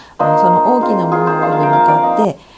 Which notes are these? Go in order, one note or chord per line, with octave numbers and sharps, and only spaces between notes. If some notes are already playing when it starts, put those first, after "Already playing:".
A#3 D4 F4 C5 D#5
G#3 C4 F4
F4 G#4
G#4 C5
F3 A#3 D4 F4 G#4 C5
F5 G#5
G5 A#5
F5 G#5
D5 F5
A#3 D#4 D#5 G5